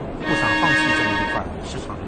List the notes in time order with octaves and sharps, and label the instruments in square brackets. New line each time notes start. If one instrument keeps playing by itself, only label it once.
[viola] D#4 C#5